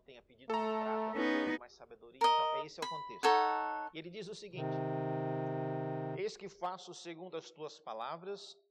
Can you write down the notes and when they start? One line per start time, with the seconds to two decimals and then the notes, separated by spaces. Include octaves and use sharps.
0.50 A3 A4 A#5
1.15 B3 C#4 D#4
2.21 A#4 D#5
2.82 B5
3.23 D#4 A4 C#5 F#5
4.53 C3 D#3